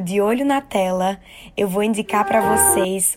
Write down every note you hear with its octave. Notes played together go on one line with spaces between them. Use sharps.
G4
E2 A#4 A#5
F4